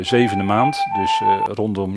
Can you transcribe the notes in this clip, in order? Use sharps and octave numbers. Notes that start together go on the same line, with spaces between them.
G5
A5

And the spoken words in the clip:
zevende maand, dus rondom